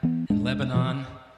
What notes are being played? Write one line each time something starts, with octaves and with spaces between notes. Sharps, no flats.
E3 B3
E1 G#3 D4
B2 E3 F3